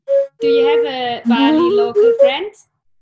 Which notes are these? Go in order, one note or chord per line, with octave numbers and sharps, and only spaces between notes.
C#5
A#4
A#3
C#4
D#4
F4
G#4
G#4
A#4
C#5